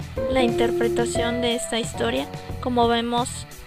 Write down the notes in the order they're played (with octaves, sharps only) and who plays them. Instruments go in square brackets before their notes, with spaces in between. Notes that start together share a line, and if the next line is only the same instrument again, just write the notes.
[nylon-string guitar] C5
F4
E5
F#2